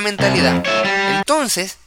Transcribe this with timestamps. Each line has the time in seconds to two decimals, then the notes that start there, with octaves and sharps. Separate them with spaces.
0.20 C2
0.37 F2
0.65 C#5 E5
0.84 G3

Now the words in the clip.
mentalidad, entonces